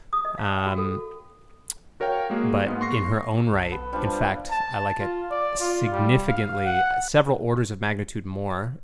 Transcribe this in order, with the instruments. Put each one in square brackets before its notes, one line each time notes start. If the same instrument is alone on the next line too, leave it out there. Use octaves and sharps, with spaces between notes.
[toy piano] D#6
D#5
F5
G5
F#4
A4
[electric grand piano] F#4 A#4 C#5 F5 G5
G#3 A#3 F#4 G#4
G#2 G#3 A#3 B3
C6 C#6 A#6 C7
[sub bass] B1 [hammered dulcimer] A4
[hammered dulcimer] B3
F3 G3 D4
[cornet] A5
F4
D5
F4
G3
F5
F#5